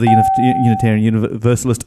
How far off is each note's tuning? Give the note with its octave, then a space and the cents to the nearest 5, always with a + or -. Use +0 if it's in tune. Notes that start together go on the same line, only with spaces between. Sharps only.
G5 -30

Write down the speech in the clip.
the Unitarian Universalist